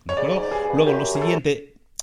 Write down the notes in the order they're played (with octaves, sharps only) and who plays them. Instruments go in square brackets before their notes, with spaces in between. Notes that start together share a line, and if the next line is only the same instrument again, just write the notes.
[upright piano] C#5
[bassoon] C#3 [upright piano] D5
[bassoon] G#2
[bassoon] G2 [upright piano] G#4
[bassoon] G2
[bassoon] F#2 [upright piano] G4
[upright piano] G#4
A4